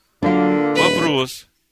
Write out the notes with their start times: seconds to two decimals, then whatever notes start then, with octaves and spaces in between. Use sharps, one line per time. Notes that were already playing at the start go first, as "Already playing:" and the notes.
0.23 D3 F#3 A#3 D4 F4
0.75 D#1 B4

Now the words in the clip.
Вопрос,